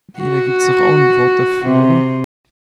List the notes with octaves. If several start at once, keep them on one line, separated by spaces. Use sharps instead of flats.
F#4
C3